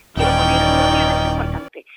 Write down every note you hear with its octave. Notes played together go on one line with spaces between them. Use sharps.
D#1 E3 C#4 D#4 D5 G5